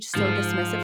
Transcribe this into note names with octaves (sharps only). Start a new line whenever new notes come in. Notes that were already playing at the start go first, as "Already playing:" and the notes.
G#2 F3